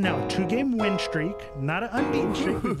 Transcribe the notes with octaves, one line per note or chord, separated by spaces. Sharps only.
G#2 B2 F#3 A#3 C4
G#4 B4 C5 E5 F5
F#2 C3 D#3 A#3 G4 B4